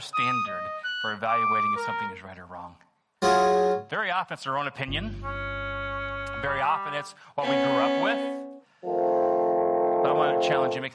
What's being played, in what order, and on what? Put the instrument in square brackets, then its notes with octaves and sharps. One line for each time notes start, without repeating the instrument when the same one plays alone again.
[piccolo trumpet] D#6
D#5
F#6
D6
A#4
[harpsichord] F#3 F4 G#4
[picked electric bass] G1
[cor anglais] C#4
G3
[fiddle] B3 C#4
[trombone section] D#3 F3 A3 C4